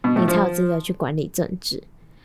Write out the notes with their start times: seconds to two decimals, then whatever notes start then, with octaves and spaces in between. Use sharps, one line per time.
0.04 B2
0.16 A2
0.28 F3